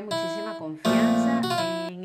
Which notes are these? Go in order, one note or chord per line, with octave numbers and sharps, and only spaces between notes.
E4
A#2 F3 A3
F#4
F4
E4